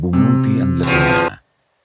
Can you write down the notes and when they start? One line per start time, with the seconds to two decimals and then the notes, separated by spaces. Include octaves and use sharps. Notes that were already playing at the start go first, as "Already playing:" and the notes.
0.13 C3
0.83 E2 F3